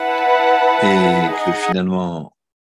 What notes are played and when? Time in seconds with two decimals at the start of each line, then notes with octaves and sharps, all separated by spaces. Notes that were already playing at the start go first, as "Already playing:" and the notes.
Already playing: E4 B4 F#5 A5
1.37 D#4 G#4 D#5 F#5